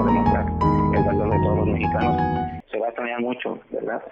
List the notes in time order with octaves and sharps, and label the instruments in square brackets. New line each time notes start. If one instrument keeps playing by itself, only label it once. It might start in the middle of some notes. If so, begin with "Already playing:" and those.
Already playing: [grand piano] A#1 A#2 G#3 B3 B5 C#6
A#5
E1 G#5
E2 D#3 G#3 B5
B5
F#1 G#5
F#2 D#3 F#3 A#5
E2
G#5
D#3 F#3 B3 F#5
G#5
F#5